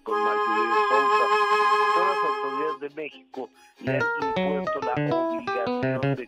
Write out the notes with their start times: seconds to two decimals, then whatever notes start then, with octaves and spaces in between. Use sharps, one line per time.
0.09 G#4 C6
3.87 C3
4.01 A#4
4.22 A4
4.36 F#3
4.67 D#5
4.82 A4
4.97 D3
5.11 E4
5.47 G4
5.67 B3
5.83 C3
6.03 C#3